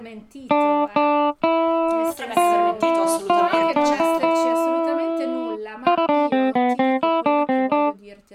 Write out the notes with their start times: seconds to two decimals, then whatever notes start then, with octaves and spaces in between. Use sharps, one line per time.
0.51 D4
0.96 D4
1.44 E4
2.37 F4
2.83 E4
3.30 F4
3.53 E4
3.76 D4
4.00 E4
4.23 E4
5.87 F4
5.98 E4
6.09 D4
6.32 C4
6.55 B3
6.79 C4
7.03 E4
7.26 D4
7.49 C4
7.72 D4